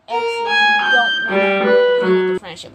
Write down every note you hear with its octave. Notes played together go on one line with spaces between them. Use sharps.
A#4
G#5
G6
G3
B4
F#3